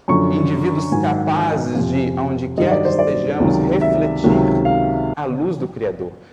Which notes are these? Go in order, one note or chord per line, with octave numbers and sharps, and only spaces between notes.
F#2 D3 F3 C#6
G#2 D#3 F#3 G#5
F2 C3 F3
G2 D#3 F#3 D#5
D5
C5
D5
C#2 C3 D#3 F#3
E5
C#2 C3 D#3 F#3
F5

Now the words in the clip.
indivíduos capazes de, aonde quer que estejamos, refletir a luz do Criador,